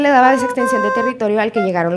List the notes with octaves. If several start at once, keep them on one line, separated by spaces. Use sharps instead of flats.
B4
C5
B4
C5
F5